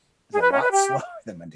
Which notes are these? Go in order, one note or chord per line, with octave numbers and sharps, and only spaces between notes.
G#4
B4
C#4
B4
G4